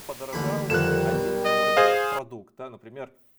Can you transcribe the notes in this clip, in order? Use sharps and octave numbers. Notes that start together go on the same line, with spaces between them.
A1 D#2 D3 B5
F2 D3 D#3 G3 G4 A#4 F#6 E7
B1
D#5
G#4 C5 F5 G#5